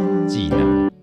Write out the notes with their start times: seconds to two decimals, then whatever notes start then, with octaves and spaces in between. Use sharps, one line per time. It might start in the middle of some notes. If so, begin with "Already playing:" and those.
Already playing: G3 D4 G4 C5
0.51 G3 D4 G4 C5